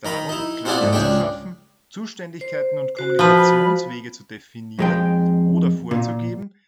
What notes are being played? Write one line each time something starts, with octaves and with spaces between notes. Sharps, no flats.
D#3 A#5 B5
D#4 E4
C4 E4 F4 G#4 D5 F#5
G#2 A3
C#2 D4 G#4 G5
C5
F#4 C5
F3 B4
B5
F2 G#3 G5
A#2